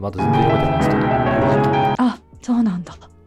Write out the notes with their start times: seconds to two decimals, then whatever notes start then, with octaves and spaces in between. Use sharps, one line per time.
0.18 D#2 C#3 E3 G#5
0.34 G5
0.49 E5
0.80 C#2 B2 G#3 B3 D#4
1.03 G5
1.11 E5
1.26 C#5
1.41 C#3 G#3 C#4 E4 A#5
1.57 G#5
1.73 G5